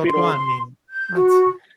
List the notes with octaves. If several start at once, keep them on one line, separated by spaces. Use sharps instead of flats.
C6
G6
F#4